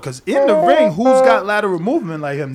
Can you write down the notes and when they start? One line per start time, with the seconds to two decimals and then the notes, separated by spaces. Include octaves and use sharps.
0.35 C#4
0.49 D#4
0.62 F4
0.76 D#4
1.05 C4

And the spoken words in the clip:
Because in the ring, who's got lateral movement like him?